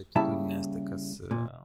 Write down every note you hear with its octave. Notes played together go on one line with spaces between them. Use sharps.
C#3 G3 A#3 E4 E5 A5
A#2